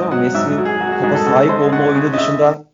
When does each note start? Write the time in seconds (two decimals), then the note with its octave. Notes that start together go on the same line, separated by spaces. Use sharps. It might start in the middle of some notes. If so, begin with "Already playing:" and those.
Already playing: G#2 C4 D#5
0.11 F#3 F#5
0.34 G#2 E5
0.58 F#3
0.65 G#4
0.80 F#3 F#4
0.92 F#4
1.03 G#2 G#4
1.15 A4
1.26 C#3 A4
1.49 G#3 C5
1.72 C#3 F#5
1.95 C#3
2.13 D#5
2.18 C#3 E5